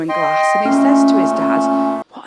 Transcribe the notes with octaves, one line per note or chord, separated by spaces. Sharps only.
D#5 G5 C6
A#2 A3 C#4